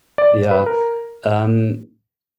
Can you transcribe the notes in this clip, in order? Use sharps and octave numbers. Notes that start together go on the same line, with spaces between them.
D5
B4
A#4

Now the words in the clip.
Ja, ähm,